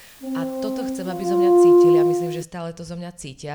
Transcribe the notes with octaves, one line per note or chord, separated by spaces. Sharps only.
C4
F4